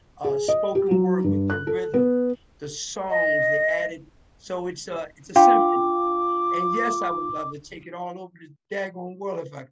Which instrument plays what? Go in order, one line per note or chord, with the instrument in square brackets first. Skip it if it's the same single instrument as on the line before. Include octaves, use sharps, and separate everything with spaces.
[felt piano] G#4
D#5
G4
F#3
G2
F#6
A4
B3
[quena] D#5
[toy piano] D4 F5 G5 [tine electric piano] F4 [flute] D6